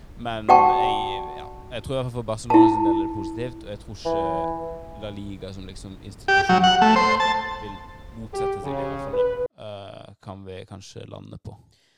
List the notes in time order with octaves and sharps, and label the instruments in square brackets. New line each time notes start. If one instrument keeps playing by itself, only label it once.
[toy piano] F#4 D5 F#5 G5 A5 C#6
E4 A5
[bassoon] E3
[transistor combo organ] G4
F#3
F#5
A3
C5
A5
[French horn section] G4
C#3
B4